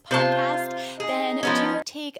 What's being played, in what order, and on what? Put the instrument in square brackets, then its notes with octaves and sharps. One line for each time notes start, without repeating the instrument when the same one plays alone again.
[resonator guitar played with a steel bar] C3 C5 A5 [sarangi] F4
[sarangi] D#4 [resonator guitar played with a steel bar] G#4
[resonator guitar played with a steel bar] F3 B3 C#4